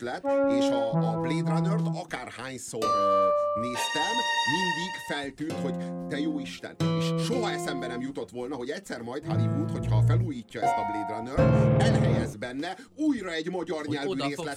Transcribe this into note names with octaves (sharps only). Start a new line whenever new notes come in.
C#4
E3
E3
D5
A#5
F2
E3
F4
A2 E3
A#1
F5 F#5 A#5
D#2 A#2 C#3 A3 C#4 C5